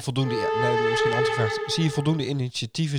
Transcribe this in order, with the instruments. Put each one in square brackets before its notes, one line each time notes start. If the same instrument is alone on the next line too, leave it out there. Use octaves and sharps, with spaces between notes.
[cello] G#4 A4